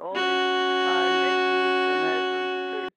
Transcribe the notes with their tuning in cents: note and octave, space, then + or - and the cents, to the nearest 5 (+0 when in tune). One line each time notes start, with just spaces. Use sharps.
C#4 +0 F#4 +0